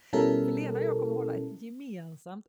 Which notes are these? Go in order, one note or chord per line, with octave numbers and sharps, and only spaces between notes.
B2 G3 C#4 E4 A4 A#4